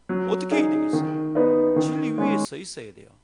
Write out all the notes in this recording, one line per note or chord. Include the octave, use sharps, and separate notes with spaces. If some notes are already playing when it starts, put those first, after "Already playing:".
F#3
D#4 G#4
D#3
B3 D#4
D#3
G#3 C#4